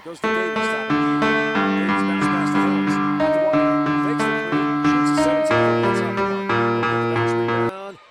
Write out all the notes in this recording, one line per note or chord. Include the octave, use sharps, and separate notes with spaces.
A3
A3
D3
A3
G2
G2
D3
G2
D3
D#4
D3
D3
A3
D3
D3
D#4
A#2
G3
G3
A#2
A#2
A#2
A#2